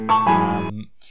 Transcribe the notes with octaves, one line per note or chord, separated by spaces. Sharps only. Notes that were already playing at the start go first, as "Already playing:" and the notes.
Already playing: A2 A3
A5 C#6
F#2 E3 G#3 G#5 B5